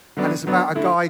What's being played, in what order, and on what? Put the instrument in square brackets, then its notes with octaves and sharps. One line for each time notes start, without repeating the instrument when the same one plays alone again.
[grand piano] D3 F#3 B3 D4
D3 F#3 B3 D4
D3 A3 E4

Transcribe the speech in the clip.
and it's about a guy